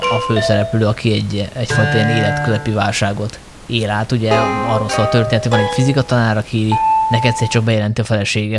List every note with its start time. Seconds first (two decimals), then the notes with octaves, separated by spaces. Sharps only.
0.02 B4 C6 D7
0.36 E5
1.70 D3
4.31 C4 G#4
4.89 G4 C#5 D#5
5.51 B4 G#5
6.72 A5